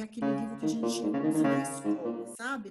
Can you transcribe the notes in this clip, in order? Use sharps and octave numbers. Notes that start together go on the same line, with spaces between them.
C#3
D#3
A#2
G#2
C#3
D#3
D#3
C#3
G#2
A#2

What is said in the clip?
aquele livro que a gente usa na escola, sabe,